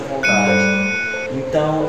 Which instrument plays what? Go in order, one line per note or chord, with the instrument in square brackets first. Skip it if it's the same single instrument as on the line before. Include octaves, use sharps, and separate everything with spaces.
[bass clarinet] G3 [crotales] F#6 C#7 D#7